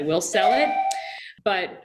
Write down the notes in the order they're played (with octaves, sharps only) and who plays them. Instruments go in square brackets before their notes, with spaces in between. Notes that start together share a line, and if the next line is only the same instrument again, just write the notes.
[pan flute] E5
F#5
G5